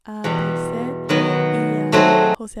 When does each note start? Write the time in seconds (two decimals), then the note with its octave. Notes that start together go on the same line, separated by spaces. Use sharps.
0.24 E2 B2 G3
1.09 D#3 F#3 B3
1.92 F#3 A3 C4 D#4 G#4